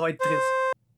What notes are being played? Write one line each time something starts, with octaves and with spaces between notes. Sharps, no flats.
C5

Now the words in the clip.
va être triste.